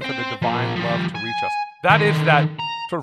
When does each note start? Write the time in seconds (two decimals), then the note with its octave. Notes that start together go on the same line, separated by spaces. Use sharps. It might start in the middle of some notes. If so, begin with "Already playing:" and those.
0.03 C5 G5
0.42 F3 A#3
0.76 F3 G3
1.15 G#5
1.90 D3 D#3
2.60 A#5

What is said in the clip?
for the divine love to reach us. That is that sort